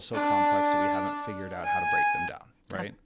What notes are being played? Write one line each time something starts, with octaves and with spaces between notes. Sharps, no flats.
D4
G#5